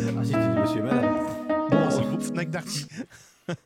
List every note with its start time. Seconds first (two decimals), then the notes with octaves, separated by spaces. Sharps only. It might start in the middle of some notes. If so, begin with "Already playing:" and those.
Already playing: A#2 G3 A#3 C#4
0.33 E4
0.57 D#4
0.91 B3
1.03 D#4
1.15 D#4
1.49 D#4
1.72 D#3 G#3 B3 C#4